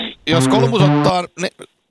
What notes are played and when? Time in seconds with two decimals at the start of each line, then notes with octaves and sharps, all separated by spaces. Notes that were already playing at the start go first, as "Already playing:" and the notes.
0.32 C3
0.80 D3